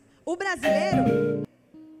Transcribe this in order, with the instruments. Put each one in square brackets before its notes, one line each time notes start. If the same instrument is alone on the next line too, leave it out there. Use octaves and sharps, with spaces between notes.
[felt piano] G3 G5 E7 [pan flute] D#5
[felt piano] D#1 F5 [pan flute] C4
[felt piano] A#2 D3 G#3 [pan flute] A#4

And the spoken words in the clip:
o brasileiro